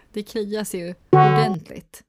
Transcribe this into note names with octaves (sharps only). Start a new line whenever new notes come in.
D3 F#4